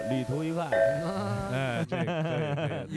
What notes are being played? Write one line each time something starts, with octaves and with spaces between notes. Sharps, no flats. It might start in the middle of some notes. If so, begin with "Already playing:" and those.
Already playing: C#5 E5
D#4
B4
B4
B4 C#5 E5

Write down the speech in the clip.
旅途愉快。哎，这个可以可以。